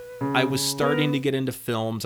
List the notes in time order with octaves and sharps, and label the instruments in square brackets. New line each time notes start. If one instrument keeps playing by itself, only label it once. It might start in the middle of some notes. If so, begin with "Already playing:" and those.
Already playing: [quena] B4
[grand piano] C#3
C#3
[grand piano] B3 [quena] A#4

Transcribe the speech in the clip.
I was starting to get into films.